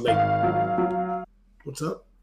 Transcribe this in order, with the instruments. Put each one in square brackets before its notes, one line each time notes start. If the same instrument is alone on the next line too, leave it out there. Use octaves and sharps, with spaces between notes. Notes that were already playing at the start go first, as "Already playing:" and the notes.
[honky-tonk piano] G#1 F5
F#3
F#3